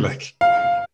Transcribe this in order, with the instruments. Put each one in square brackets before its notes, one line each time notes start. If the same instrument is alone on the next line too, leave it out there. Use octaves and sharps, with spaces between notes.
[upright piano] F5